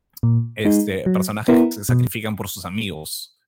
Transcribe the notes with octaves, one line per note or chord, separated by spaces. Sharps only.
A#2
G#3 D#4
F#3
B3 E4 A#4
B2